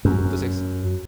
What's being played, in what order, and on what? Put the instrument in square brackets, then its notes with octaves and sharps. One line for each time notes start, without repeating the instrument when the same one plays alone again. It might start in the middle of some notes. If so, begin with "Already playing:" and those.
[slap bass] F#2